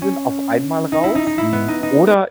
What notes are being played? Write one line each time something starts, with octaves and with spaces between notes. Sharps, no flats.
C#4
D#4
E4
D#4
D#4
E4
B3
D#4
D#4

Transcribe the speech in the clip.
sind, auf einmal raus. Hm. Oder